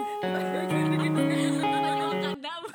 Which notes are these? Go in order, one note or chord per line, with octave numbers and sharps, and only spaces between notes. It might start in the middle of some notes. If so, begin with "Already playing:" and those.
Already playing: G#4
F#3
D#3
C#4
G#4
F#3